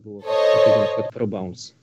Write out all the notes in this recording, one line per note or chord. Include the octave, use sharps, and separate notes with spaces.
A4 C5 C#5 D#5